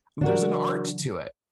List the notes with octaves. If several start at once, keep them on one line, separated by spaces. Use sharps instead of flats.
C#3 E3 F#3 D4 F#4 A#4